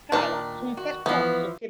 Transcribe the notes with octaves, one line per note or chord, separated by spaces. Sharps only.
A#2 D#3 D4
F#4
E3 F3 B3